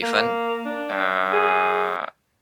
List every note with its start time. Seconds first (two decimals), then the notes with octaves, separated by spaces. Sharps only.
0.02 A#3
0.65 D4
1.32 G#4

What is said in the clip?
event, eh